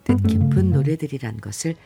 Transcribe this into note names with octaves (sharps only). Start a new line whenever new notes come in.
G2 B3
F#2 A3
C#3
F#2
C#3